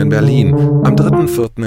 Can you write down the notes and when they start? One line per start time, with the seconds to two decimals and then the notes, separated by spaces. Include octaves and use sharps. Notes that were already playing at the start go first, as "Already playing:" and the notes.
Already playing: D3
0.22 C#3
0.52 D3
0.83 G#3
1.13 F4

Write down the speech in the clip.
in Berlin, am 3.04.